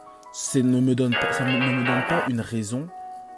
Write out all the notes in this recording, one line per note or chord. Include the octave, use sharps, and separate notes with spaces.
D#2 A#3 B3 G#4 C#5
C4 C5 C#5
C#3 G4 C5 C#5
E2 A2 F#3 A#3 F#4 G4
F2 G#2 B3 C4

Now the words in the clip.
Ça ne me donne pas, une raison.